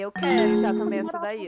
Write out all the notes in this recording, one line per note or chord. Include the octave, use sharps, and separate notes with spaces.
F#3
F4
A3
G#4